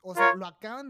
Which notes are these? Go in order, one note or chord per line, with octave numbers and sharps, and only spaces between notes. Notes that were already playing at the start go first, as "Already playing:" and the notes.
F4 A#4 C#5